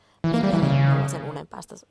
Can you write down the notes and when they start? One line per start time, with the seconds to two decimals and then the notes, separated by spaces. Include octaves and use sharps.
0.24 E3
0.34 A#3
0.43 G3
0.53 E3
0.63 C#3